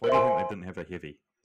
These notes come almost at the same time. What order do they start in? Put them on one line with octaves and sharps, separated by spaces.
A#4 C5 E5 C6 G#5